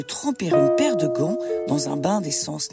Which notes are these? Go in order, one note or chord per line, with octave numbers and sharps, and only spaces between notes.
F4 D#5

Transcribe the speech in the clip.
tremper une paire de gants dans un bain d'essence